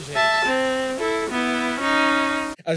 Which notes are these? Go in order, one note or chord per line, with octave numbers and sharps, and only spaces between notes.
E5 A5
C4
E4 A4
B3 E4
C#4 D#4